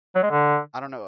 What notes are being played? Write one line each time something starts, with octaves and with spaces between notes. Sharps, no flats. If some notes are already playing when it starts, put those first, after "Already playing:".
F#3
G#3
D3